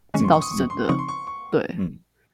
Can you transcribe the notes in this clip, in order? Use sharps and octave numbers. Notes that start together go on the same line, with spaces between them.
D#3 G#3 C#4 C#6
C6
C#6
D#6
C#6
C6
C#3 F3 C4 D#4 C#6
C6
C#6
C#6